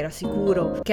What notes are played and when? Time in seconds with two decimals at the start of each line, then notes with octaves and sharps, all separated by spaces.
0.24 D#2 A#4 C#5
0.47 C5 D#5
0.59 D#3 G#3 C#4 F4